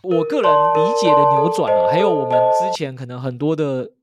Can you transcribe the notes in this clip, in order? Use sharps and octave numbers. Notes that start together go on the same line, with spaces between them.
A#4
D5 A5 C6
A#4
D5 A5 C6
A4
C5 D#5 A5
A4
C5 D#5 A5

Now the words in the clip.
我个人理解的扭转了，还有我们之前可能很多的。